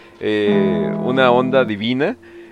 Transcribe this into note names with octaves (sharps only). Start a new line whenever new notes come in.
E3 G#3